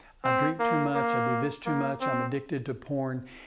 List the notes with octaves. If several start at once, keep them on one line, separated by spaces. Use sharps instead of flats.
C4
A#3
A#3
A#3
C4